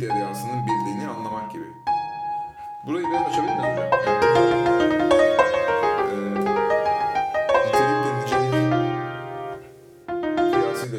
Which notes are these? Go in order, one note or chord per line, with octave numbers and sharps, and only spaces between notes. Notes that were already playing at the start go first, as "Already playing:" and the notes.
G#5
A#5
G#5
A#5
G5
G#5
G#5
G5
D#5
C#5
C5
G#4
A#4
F4
F4
F4
D#4
D#4
F4
C#5
D#5
C5
C#5
A#4
G#4
G4
G4
G#4
A#4
D#5
G#5
G#5
G5
D#5
C#5
C5
G#4
G4
D#4
F4
F4
D#4
F4
G4